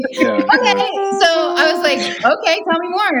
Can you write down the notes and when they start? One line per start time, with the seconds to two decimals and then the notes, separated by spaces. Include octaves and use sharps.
0.18 C5
0.57 B4
0.96 G4
1.36 F4